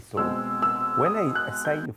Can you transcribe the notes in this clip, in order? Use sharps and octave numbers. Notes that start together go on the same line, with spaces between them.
B2 G#3 C4 E6
E6
D#6
F#6
G6